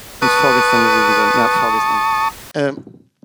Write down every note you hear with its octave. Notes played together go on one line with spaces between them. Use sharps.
B4 A5 C#6 D#6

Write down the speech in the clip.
Muss vorgestern gewesen sein. Ja, vorgestern. Ähm,